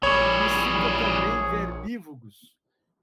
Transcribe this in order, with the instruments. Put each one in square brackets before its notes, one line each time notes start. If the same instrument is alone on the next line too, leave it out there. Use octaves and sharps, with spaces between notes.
[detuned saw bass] A#1 [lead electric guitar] E3 G3 [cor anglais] G#4 [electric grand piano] C#5